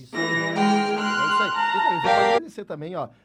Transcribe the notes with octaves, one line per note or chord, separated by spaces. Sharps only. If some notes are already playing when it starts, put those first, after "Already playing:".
E3 A#6
G#3 G5 F6
C6 F6 F#6
A5 A#5
G4 A#4 D5 F5